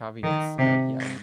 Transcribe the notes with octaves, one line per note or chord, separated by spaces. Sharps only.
D#3
C3